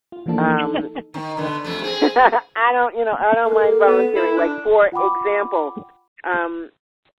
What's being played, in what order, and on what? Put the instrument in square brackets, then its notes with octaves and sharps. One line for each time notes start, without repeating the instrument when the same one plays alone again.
[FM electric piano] F4
E3 F3 A#3 D4 A4
D#4 A4
[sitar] D#3
D3 B3
F2 C3 A3
C4 G#4
[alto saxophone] A#3 [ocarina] A4
[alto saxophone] B3
E4
D4
[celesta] F4 F#5 G5 B5 D6